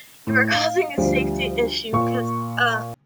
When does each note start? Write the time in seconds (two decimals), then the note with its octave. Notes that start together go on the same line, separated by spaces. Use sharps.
0.27 A2
0.51 F5
0.98 D2 F3 G3
1.93 A#2 C#6